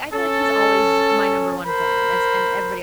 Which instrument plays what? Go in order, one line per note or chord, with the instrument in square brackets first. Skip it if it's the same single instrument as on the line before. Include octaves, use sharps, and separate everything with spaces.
[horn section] C#4 A4
A#4 C5 B5